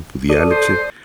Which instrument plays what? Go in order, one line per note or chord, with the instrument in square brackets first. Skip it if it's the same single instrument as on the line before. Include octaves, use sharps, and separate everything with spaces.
[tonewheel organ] A4 D5 D#6
[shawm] C5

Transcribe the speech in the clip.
που διάλεξε